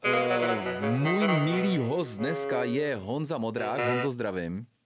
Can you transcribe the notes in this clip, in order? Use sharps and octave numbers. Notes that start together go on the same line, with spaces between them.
G#3
A#3
F#3
E3
F#3
B2
C#3
D#3
E3
D#3
B2
C#3
B2
B2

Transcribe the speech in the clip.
Uh, můj milý host dneska je Honza Modrák. Honzo, zdravím.